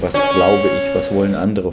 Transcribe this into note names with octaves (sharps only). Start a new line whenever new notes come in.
C#4